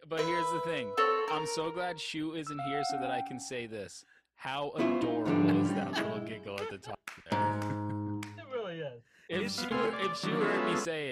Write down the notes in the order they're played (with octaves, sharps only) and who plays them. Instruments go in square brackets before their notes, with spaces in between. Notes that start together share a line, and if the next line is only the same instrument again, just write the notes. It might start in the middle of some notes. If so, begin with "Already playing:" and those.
[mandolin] B4 E5
C4 A4 C#5
A#4
[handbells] E6
F5
F#5
C#4
G5
[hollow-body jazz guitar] B3 C#4 E4 F4 C5 E5
D#4
G#2 D3 E3 F3 G3 D4
G3 C#4
C3
B1 G#3 E4
G#2
[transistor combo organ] G2
B3 F5
C3 A3 G#5 C6 F6
D5
D#3 E3 F#3 D4
G#3 B3 C#4 F4 A4 E5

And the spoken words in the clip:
but here's the thing. I'm so glad Shue isn't here so that I can say this. How adorable is that little giggle at the top there? It really is. if It's- Shue if Shue heard me say